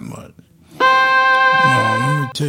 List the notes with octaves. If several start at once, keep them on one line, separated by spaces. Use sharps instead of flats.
C5 G5